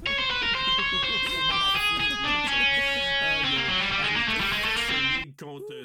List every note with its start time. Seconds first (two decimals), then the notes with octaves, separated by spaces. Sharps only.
0.07 C#5
0.19 C5
0.31 B4
0.43 A#4
0.55 C5
0.79 C#5
1.04 C5
1.27 C5
1.52 G4
1.75 G#4
2.00 G#4
2.24 D4
2.48 C#4
3.44 C4
3.56 A#3
3.68 F#3
3.80 G3
3.92 G3
4.04 G#3
4.16 A#3
4.28 A3
4.40 G3
4.52 G#3
4.64 A3
4.77 A#3
4.88 C4